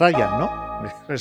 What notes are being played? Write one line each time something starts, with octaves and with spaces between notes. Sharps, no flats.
A1 D#5 G#5 D6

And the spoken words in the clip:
Ryan, ¿no?